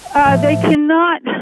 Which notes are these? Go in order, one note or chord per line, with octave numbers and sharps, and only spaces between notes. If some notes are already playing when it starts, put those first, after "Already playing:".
A2 F3 A3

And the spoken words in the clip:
uh, they cannot